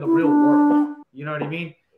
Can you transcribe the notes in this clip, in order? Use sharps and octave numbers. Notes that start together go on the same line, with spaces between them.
E4
D4